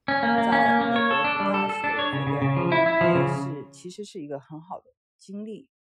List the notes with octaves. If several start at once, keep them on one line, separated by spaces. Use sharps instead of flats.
C#4
A#3
A#3
C#4
A#3
A#3
C#5
A4
D4
G3
A4
A4
D4
C#5
C#3
C#3
C#3
F3
E4
E4
F3
C#3